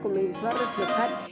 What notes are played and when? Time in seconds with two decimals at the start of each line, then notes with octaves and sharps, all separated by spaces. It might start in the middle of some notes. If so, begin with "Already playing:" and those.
Already playing: D#3
0.14 G3
0.34 C#4
0.51 D#5
0.56 F4 C#5 F5
0.78 F4 F5
0.88 C5 D#5
0.99 G3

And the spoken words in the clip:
comenzó a reflejar